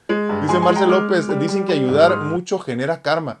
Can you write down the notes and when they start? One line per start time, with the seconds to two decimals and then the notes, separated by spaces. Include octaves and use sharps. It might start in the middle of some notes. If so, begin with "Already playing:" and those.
0.09 G#3
0.29 G2
0.49 G#3 G#5 C6
0.62 G#5 C6
0.69 G#3
0.76 G5 A#5
0.89 G#3 D6 F6
1.09 G#3
1.29 G3
1.48 G3
1.69 G3
1.88 G#2
2.00 F6
2.08 G#3 C6 D#6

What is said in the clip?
Dice Marcel López, dicen que ayudar mucho genera karma.